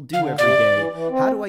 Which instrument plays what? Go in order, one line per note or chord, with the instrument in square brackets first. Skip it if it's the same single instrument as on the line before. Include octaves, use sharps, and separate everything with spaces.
[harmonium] D3 [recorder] F5
[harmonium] C3 [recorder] D5
[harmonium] E3
E3
C4